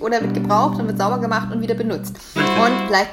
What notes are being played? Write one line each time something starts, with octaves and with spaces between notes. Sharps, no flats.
B2 G3 D4
G3 E4 F#4 C5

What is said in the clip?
oder wird gebraucht und wird sauber gemacht und wieder benutzt. Richtig. Und vielleicht